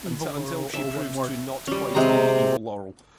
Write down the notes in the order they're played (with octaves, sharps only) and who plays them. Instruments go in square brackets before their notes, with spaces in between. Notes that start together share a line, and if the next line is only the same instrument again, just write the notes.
[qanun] E5
G3 C#4
C3 G#3 C4 A#5